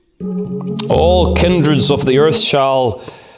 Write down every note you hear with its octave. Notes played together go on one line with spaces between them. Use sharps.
F#3 G#4
C#3
A3
D#2 G#4
F#3 G#4
C#3 G#4
F#3 G#4
C#3
A3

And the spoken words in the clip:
All kindreds of the earth shall